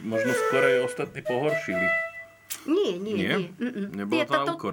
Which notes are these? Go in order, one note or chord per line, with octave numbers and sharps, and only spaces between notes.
C#5
B4
A4
B4
D#5
E5
E5